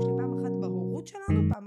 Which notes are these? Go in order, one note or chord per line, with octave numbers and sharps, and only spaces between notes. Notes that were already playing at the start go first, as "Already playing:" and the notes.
Already playing: B2 F#3 C#4 F#4 A#4
F#2 D#3 G#3